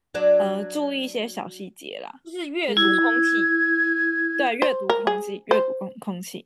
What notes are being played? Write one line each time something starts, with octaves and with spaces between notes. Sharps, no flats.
F#3 D4
E4 G#6
C5
A#4
G#4
C5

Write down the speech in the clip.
呃，注意一些小细节啦。就是阅读空气、就是，对，阅读空气，阅读空空气。